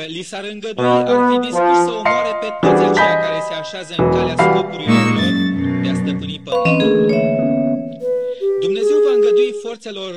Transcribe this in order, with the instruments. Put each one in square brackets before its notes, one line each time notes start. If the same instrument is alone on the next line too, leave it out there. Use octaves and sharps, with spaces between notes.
[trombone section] B2
B3
F3
[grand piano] D#5 F5 C6 C7 C#7
E3 G3 D4 F#4 G#4 C5
D#5 G#5 B5 G6 B6
E1 E3 F#3
E3 G3 F#4 F5 B5 C7
[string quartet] A#2 G#3 A#3 D#4 C#6 E6
F#2 A6
F#2 B2
[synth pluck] B4 [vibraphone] F5 C#6
[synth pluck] E3 [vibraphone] C4 C#4 D#5
[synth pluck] D3 A3 A#3 [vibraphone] G#4
[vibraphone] C#5 E5
[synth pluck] B3 C#4
[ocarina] B4
G4
G#4